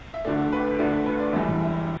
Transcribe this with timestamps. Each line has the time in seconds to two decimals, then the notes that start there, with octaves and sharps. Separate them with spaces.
0.14 E5
0.25 D2 D3 A3 D5
0.52 B4
0.79 D2 D3 A3 D5
0.92 B4
1.06 B4
1.20 D5
1.33 E1 E2 E3 G3 E5
1.61 E5